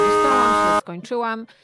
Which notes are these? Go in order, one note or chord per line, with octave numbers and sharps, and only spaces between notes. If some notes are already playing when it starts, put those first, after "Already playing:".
Already playing: D#4 G#4
G#3